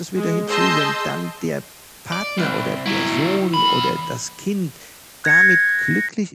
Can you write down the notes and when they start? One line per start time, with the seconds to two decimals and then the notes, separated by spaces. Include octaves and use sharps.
0.15 G#3
0.49 G#4 D#5 A5 C6 E6 G6
2.12 D5
2.38 C2
2.86 F#3 E4
3.54 E2 B5
5.24 F#6 G#6 A#6 C#7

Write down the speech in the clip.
es wieder hinzu, wenn dann der Partner oder der Sohn oder das Kind damit glücklich